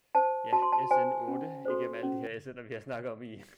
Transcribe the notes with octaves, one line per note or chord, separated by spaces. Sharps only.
C5 A5
F#4 A5
C6
A5
C5 G#5
C#4
F#4 A4 C5
C#4